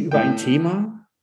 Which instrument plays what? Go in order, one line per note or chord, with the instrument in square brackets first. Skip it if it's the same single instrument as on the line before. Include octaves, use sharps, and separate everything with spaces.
[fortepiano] A2 G5